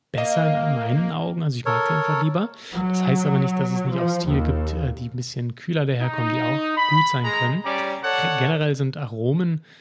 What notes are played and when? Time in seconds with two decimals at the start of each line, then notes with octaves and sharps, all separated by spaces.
0.18 A#3 D#5 F5
1.66 A4 A#4 C#5
2.75 F#3
3.93 F3
4.26 D#2
6.01 D#4
6.77 B5
7.23 G#3 A#5
7.63 G3 C#4 D5 A#5
8.03 A4 C#5 D5 F#5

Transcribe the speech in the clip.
besser in meinen Augen. Also ich mag die einfach lieber. Das heißt aber nicht, dass es nicht auch Stile gibt, äh, die ein bisschen kühler daherkommen, die auch gut sein können. Generell sind Aromen